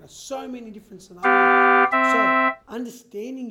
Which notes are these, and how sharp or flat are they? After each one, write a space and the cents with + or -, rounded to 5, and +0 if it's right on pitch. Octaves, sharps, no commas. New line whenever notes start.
B3 +35 G4 +0 F5 +20
C4 +0 E5 +0